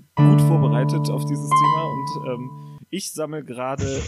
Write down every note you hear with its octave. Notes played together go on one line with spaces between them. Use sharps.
D3 A3 D4 B5
C6
B5